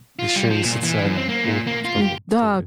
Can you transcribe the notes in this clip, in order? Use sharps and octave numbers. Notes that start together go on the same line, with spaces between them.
F4
G3
F3
A#2
E3
F#2
C4
A#3
A#2
A#3
F4
G4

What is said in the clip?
Еще и социальный клуб в том в Да, то время.